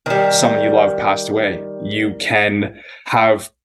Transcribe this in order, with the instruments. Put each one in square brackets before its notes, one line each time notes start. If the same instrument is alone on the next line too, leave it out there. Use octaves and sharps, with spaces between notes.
[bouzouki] D#3 G3